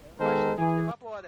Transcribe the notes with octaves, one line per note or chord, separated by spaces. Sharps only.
D#3 G#3 B3 A4 A#4 C5
E3 G#4